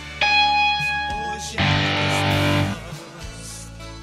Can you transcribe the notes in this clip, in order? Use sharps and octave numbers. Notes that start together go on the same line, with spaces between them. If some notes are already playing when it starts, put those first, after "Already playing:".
G#5
G2 D3